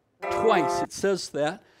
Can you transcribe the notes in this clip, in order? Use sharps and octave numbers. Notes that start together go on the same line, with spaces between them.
F3 G3 E5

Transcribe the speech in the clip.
Twice it says that.